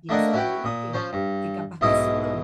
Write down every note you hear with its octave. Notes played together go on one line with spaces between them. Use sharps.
A3 A#3 D4 A#4 D#5 F#5
C#4 E4 F#4 B4 F#5 G5
A#2 D#6
F3 C#4 C5
G2
B1 G#2 B2 E4 D#5 D#6